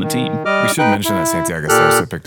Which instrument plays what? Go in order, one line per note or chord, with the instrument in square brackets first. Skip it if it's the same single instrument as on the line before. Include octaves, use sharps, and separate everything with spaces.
[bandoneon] D#3
G3 D#5 D6 F6
D#4 B4 G5 F#6
E4
A#2 G4 A4 F6 F#6